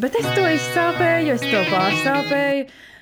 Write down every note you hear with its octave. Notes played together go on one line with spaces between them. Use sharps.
C#3
B2 F#4
B2
C#4
D#4
D#3 E4
E3 E4
D#3 F#4
G#4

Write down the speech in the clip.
bet es to izsāpēju, es to pārsāpēju.